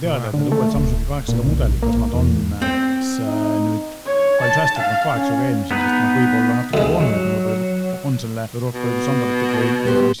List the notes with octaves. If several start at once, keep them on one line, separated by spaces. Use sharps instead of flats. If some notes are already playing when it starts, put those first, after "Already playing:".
D3
A3
D1
A#2
C2
A#1
A#3
E2
C4
D#4
C#5
A5
F5
C#4
B3 D#4 B4
D2 G#3
F#3
B2
B3 G4 C5